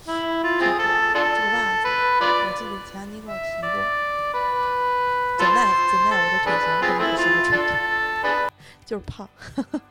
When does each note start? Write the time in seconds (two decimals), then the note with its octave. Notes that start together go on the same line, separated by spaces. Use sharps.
0.08 E4
0.43 F4
0.61 C4 F4 G#4
0.79 A4
1.15 D4 F4 A4
1.84 B4
2.21 F4 B4 D5
3.27 E5
3.63 D5
4.34 B4
5.40 F4 A4 C5
6.11 A4
6.46 D4 G#4 B4
6.82 C4 F4 G#4
6.99 A3 C4 E4
7.18 F4
7.52 D4 F4 A4
8.24 D4 G#4 B4